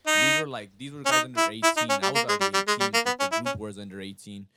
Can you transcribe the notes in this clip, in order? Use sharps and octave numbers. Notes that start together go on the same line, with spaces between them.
D#4
C#4
D#4
E4
E4
D#4
C#4
G3
A#3
G#3
G3
G3
G#3
G3
A#3
B3
C#4
E4
C#4